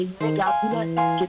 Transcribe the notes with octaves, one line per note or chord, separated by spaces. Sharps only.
D#3 C5
F5 G#5 C6
E3 C5
F5 G#5 C6